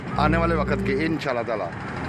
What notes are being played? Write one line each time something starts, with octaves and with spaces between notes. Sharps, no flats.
B1
A#2 G3